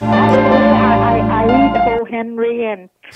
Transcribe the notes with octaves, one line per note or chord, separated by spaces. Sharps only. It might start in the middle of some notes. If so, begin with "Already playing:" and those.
Already playing: A1 A2 G3 D4 F4
D5
C5
D5
F5
F5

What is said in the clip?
But Actually, I, I, I eat whole Henry, and